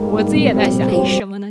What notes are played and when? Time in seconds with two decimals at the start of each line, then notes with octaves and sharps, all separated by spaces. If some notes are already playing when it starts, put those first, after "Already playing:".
Already playing: G#2 G3 A#3
0.12 G3 A#3
0.32 C3
0.51 G3 C4 G4 C5
0.72 C3
0.91 G3 C4 G4 C5